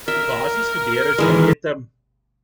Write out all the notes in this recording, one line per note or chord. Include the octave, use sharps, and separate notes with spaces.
A#4 E5
D#3 E3 G#3